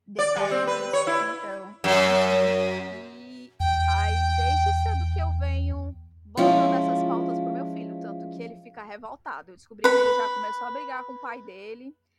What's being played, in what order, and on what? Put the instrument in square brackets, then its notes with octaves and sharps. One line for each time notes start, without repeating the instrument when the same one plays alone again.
[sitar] D5
G3
C4
B4
C#5
E4
F#2
[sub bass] E2 [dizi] G5
[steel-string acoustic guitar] F3 G#3 C#4 E4 F4
[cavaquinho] B4 B5